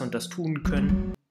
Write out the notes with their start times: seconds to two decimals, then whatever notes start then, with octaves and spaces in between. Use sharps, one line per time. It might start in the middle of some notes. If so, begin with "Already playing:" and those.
Already playing: F3
0.65 F#3
0.77 G3
0.89 F#3